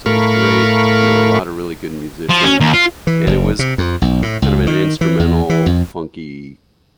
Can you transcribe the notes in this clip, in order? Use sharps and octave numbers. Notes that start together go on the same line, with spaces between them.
A2 A3 A#4 F5 B5 C#6
F3
C#4
D#2
F4
E3
F#1
C3
F2
B1
A2
C#2
D#3
E3
E2
E3
F2